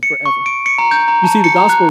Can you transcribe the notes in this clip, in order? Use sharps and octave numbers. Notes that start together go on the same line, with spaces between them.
C#7
C#6
D7
C#7
A#5
G6
A#5
A5
C#7
A#5
F#6